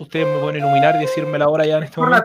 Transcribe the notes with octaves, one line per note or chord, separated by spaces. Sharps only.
C5
F5
C5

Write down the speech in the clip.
Ustedes me pueden iluminar y decirme la hora ya en este Por momento.